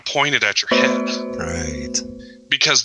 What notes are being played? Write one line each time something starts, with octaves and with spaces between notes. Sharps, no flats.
A3 B3 F#4 B4 C5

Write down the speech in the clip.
to point it at your head. Right. because